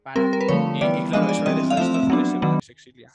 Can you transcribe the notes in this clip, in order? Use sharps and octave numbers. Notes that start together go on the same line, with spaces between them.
G3 C4 A#4
A#4
B4
D3 F3 A3 C#5
E3 G3 B3 D5
F3 G#3 B3 D4 D#5
D5
E3 G3 C4 D#5
F5
F3 A3 C4 E5
E5
F#3 B3 D4
D#3 F#3 B3 D4